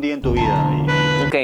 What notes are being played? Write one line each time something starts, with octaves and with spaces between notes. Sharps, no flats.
G1 C#2 C3
B1 E2 D3 A5 A#5 C6
B4